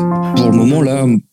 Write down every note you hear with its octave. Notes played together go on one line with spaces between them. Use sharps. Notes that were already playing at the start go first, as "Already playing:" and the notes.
Already playing: F3
F4
C4
C3
C4